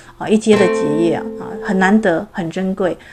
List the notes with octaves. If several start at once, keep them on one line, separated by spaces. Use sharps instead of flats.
A3 C4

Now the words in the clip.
啊一阶的结业啊啊，很难得很珍贵，